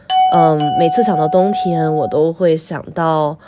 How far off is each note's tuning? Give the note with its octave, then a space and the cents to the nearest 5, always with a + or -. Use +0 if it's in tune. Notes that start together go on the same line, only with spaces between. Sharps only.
F#5 +20
F#5 +5